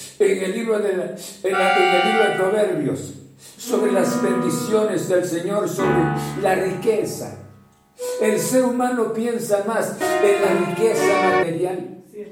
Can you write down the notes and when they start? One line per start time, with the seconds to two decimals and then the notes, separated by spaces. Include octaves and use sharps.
1.53 G4 F5 F#5
3.65 A#3 B3
5.79 D2 D3 B3
7.98 B4
10.01 D#4 F4 F#4 F5
10.43 F3 G3
10.95 D4 F#4 A#4 D5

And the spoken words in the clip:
en el libro de, en el libro de Proverbios, sobre las bendiciones del Señor, sobre la riqueza. El ser humano piensa más en la riqueza material.